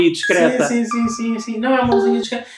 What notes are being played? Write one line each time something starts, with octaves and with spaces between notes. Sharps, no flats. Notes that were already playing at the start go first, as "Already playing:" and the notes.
G#6
D6
G4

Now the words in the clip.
ali, discreta. Sim, sim, sim, sim, sim. Não é uma luzinha discreta.